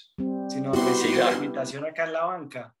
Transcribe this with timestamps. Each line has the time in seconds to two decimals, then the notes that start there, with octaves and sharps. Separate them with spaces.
0.18 G3 C4
0.73 B3 E4 F#4 G4 C6